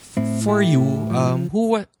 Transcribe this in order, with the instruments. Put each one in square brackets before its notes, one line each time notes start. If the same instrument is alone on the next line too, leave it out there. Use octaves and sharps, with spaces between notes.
[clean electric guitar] A2 C4 E4
A3 E4 G4
A2
F3